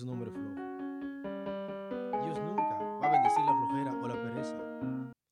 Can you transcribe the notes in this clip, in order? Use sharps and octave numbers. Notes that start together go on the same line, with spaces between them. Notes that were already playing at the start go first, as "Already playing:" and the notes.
F#3
C#4
F#4
C#4
C#4
G3
G3
G3
B3
G#3 G#5
G#3
D#4 A5
G#3
E4 F#5
G5
G#4 G#5
A5
C#4 A#5
C#4
A#3
A#3
D#4
A#3
C3